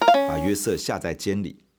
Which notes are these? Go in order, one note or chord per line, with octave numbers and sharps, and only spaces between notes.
A#4
F5
C#4